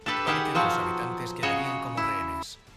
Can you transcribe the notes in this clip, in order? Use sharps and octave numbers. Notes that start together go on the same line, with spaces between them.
D4 G4 A4 B4
D#3 G4 G#4 F#5
B2 F3 F#3 F#4
C#3 F#4 C#5 D#5
E4